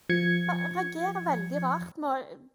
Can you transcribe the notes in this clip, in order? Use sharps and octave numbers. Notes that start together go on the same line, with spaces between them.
F3 G#6 C#7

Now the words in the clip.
Han reagerer veldig rart med å